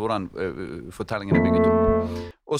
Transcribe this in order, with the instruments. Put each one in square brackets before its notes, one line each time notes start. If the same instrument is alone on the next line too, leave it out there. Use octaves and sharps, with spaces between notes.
[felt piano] F2 A#3 B6 [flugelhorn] A3